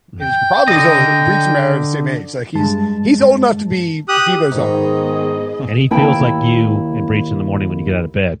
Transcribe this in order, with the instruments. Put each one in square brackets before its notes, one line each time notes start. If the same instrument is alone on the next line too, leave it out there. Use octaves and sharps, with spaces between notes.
[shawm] G5
[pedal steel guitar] D3 D#5
[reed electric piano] G2 G#3 A5
[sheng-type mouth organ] G4 D#6 F#6
[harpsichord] G#2 [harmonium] D#3 [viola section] B3 G#4 D#5
[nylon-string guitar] D#2 E4 G5 A5